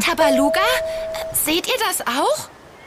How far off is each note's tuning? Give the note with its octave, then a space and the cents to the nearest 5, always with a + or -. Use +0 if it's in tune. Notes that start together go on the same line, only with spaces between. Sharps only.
E5 -35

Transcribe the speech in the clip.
Tabaluga? Seht ihr das auch?